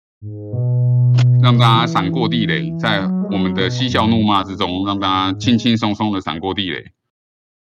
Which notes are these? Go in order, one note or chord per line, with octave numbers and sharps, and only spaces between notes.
G#2
B2
E3
F#3
G#3
F#3
B2
F#2
G#2
G#3